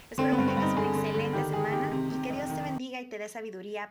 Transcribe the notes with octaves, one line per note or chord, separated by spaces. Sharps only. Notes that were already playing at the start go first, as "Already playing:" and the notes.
D3 C4
B3
G2
C4
G2
D#4
D3 G#4
D3
D3
D#3 G4
D#3 G#4
D#3 G4
C3
C3
F2
D#3